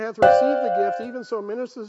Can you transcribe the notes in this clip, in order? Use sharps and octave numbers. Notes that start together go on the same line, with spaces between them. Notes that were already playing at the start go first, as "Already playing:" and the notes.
C5 D5 F5 G5 F#6